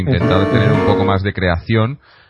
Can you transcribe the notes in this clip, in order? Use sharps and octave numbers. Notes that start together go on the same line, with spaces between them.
G2 D#3 A3 D5
F#2 C3 A#3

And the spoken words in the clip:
Intentar tener un poco más de creación,